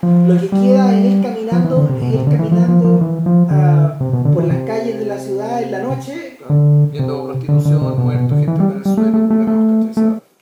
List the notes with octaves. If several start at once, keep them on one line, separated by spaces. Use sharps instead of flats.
F3
G3
F3
E3
D3
C3
B2
C3
D3
E3
F3
F3
F3
E3
F3
D3
C3
B2
D3
E3
C3
D3
C3
D3
D3
C3
B2
B2
D3
E3
G3
G3
A3
A3
A3
A3
A3